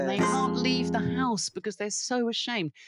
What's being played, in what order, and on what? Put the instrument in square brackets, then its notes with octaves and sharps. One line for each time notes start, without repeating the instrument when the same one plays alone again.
[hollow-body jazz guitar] F2 G#3 C5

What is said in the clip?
and they can't leave the house because they're so ashamed.